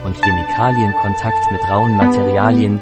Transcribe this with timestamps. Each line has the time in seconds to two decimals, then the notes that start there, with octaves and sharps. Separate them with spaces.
0.23 A5
2.02 B3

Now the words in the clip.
und Chemikalien Kontakt mit rauen Materialien